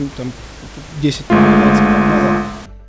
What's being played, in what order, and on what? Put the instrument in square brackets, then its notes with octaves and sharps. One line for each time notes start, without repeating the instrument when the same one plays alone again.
[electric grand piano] G1 G#3 A3 F4